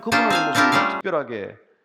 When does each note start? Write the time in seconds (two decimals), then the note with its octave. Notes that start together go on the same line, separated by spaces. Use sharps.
0.12 A#3 C#4 D4 F4 G#4 C5
0.30 C4 F5 G#5
0.55 C4 D4 E4 F4 G4 A#4
0.72 G3 A3 C#4 G#4 F5